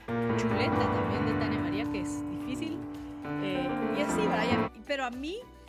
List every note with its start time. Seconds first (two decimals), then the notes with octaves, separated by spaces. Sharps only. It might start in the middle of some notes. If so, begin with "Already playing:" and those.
0.08 A#2 A#3
0.29 A2 A3
0.50 G2 G3
0.72 E2 E3
1.14 D3
3.25 D3
3.55 C4
3.69 A#3
3.82 A3
3.95 G3
4.09 F2 F3
4.26 C4
4.39 A#3
4.50 A2 A3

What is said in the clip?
Chuleta también de Tania María, que es difícil, eh, y así, vayan, pero a mí,